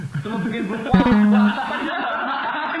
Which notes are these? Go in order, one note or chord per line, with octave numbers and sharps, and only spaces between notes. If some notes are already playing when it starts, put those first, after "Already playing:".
F#3
C#4
B3
G#3